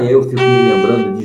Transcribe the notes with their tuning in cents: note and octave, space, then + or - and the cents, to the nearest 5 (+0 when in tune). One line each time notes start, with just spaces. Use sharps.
G4 -35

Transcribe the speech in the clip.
eu fico me lembrando de